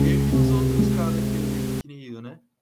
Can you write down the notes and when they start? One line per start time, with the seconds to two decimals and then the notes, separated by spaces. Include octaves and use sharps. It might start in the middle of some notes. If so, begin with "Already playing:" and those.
Already playing: C#2
0.32 C3
0.78 G#3